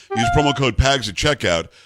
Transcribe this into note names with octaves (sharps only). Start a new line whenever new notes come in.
G4
G5
F5